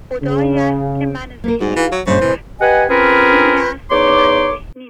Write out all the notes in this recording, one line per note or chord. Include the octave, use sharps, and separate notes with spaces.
C#3
A#3 A#4
G#2 G3 D#4 F#4 G#4
E3 F5
F#3
G2 A#2 C#3 C5
A2 C3 E3
G4 B4 D#5 F#5 G#5
C4 C#4 F4 G#4 A#4 B4
E2 D#4 C#5 C6 D6